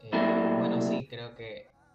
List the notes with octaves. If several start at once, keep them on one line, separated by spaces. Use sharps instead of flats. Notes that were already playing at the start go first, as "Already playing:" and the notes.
F#3 G3 A3 A#3 E4